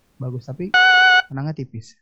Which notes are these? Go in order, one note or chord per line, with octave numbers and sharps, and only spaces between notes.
F#5